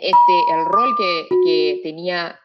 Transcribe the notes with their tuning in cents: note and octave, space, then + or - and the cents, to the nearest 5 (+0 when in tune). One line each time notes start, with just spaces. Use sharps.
B5 -45
D6 +25
F#4 -20